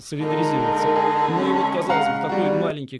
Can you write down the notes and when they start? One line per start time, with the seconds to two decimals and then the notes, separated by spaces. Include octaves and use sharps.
0.21 A#2 D3 G#3 D#4 A#4
0.96 G#4
1.34 G#3 C#4
1.89 C#3 F5 F#5 A#5
2.29 E2 G3 F#4